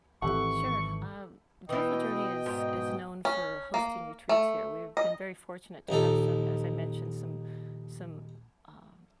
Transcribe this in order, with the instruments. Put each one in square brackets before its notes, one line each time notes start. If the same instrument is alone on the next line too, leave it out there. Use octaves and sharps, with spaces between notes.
[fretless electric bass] G#1 E3 C4 [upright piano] G4 A4 F#5 [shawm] C#6
[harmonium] B2 D#5 G5 [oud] E3 E4
[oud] G#2
[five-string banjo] C#4
A#3
A3
D#5
[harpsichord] A#1 D#2 D#4 A4